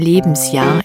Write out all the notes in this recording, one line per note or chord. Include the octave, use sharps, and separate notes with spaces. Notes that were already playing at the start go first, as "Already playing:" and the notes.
C3
F3 G#3 D7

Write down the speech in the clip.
Lebensjahr,